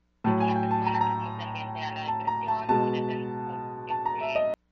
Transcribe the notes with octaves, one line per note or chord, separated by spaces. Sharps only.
A2 F#3 A5
G#5
G5
A5
A#5
A5
A#5
A5
A#5
A5
B2 G#3 A5
A5
A#5
E5
D#5